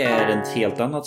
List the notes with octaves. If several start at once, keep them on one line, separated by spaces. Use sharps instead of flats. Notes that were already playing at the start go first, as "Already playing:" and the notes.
F#4
D#3
C#3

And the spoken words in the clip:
är ett helt annat